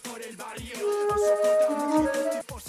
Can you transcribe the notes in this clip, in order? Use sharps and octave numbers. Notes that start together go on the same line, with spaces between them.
G#4
D#5
D#5
D4
D#4
C#5
E5